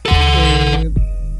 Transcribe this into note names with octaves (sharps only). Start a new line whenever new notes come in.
A4 F#5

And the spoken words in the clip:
Eh,